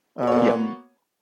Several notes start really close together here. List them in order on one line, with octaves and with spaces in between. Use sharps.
F#4 C#5 B3 A#3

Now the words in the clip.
um,